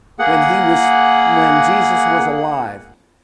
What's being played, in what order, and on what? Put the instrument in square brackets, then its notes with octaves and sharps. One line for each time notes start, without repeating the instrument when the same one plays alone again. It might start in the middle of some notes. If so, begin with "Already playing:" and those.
[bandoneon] A#3 G#4 F#5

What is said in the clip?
when, he was, when Jesus was alive.